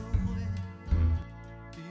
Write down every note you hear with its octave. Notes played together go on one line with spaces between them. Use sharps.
F#2
E2